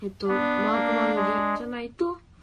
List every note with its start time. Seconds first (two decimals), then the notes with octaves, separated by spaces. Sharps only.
0.28 B3 D4
0.72 A#3
1.16 G#3